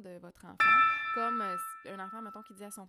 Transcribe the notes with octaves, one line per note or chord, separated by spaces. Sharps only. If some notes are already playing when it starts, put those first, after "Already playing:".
E6 A6 D7